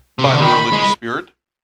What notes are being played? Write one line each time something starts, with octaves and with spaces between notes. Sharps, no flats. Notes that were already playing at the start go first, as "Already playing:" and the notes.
C3
C#3
D3
D#3 B5
G#3